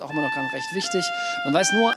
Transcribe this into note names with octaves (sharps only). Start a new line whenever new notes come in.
A5
F5
G5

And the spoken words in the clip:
auch immer noch ganz recht wichtig. Man weiß nur,